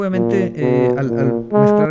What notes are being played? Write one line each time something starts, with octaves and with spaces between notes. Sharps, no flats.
A#2
B2
A#2
G#3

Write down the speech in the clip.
obviamente, eh, al, mezclar